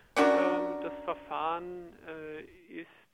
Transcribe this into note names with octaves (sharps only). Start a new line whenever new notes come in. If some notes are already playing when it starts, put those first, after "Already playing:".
C#4 D4 F#4 A#4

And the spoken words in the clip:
Ähm, das Verfahren äh, ist